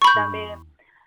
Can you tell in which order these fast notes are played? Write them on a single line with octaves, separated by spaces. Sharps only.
C#6 B5 G6